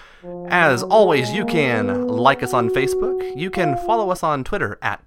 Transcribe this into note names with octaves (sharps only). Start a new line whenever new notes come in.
F3
F#3
G#3
A#3
B3
F#4
F4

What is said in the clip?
As always, you can like us on Facebook, you can follow us on Twitter at